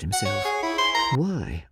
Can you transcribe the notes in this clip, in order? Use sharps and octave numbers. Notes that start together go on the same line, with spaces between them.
F#5
C#5
G#4
E4
C6
A#5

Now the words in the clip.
himself. Why,